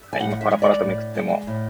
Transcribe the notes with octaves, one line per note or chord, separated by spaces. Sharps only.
G#5
A2 F#5
E5
G#3
D5
A2
G#3
A2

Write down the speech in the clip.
はい。今パラパラとめくっても、